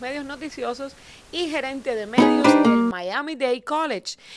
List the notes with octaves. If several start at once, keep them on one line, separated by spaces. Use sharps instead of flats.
B3 D#4 G#4
D4 D#4 G4 B4 C5 D5
A#3